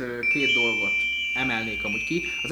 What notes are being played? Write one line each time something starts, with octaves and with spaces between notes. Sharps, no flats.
D7
E7
F#7
G7
G7
F#7
F7
D#7
D#7
E7
F7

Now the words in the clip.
ö, két dolgot emelnék amúgy ki. Az